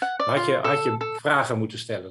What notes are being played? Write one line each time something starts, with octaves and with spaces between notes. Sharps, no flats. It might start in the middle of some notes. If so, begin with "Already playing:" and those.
F#5
D5
F4
A4
A4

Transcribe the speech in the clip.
Dan had je, had je vragen moeten stellen.